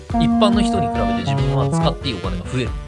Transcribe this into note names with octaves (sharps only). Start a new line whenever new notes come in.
A#3
C#3
E3